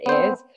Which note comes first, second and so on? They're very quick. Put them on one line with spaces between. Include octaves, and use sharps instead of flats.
B3 C5 C4